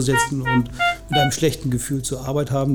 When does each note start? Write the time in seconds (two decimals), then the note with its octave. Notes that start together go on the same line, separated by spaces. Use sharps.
0.12 A#4
0.46 A#4
0.79 F5
1.13 F#5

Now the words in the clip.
setzen und mit einem schlechten Gefühl zur Arbeit haben.